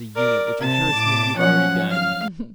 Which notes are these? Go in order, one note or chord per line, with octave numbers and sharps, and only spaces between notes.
A#4 D5
C3 A5
A2 D6
F3 F#3 C#4 F#5
F5 F6